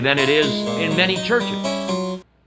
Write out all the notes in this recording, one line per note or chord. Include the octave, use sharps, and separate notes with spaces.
E4 F4
G#3 F4
A#2
F#3
D#4
G3
C#4 E4
F#3 F4